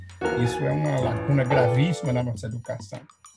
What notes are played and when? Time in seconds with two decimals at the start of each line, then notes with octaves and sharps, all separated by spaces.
0.21 D#2 E3 F#4 A#4
0.44 G#5 A6
1.03 A1 E3
1.50 F4 A4 B4 D5 G5 A5